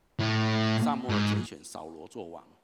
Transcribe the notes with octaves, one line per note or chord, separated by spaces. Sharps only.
A2
G#2